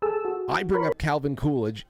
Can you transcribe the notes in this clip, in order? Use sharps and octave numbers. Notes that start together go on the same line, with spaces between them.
G#4 A4 A5 E6
F#4
A#4 C#5 B5